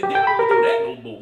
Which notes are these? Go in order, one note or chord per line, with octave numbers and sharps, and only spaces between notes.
G4
G5
B5
A#4
A#4